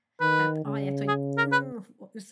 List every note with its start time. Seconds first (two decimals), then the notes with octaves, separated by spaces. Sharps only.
0.21 D#3 B4
0.65 C#3
1.08 G#4
1.38 A#4
1.52 B4